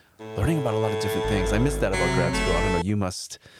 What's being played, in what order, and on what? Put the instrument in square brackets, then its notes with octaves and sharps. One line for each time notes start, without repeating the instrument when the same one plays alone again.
[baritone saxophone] A2
[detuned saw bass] G#1
[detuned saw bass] C3 [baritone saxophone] F#3
[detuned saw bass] F#1 [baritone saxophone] A3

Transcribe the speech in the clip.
learning about a lot of different things. I miss that about grad school. I don't know. You must